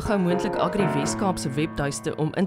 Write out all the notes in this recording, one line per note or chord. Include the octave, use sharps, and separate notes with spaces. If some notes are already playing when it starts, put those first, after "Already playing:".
C#2
C#3 F3
F#1
F#2 D3 F#3 A3
A2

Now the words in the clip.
gou moontlik Agri Weskaap se webtuiste om in